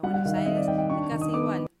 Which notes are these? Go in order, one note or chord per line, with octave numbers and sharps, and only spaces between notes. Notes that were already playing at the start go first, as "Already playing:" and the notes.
G3 F#5
F#5
D#3 F5
E5
C4 D#5
D5
D#3 G5
G5
D4 C#6
D#3
D#6
B3 D6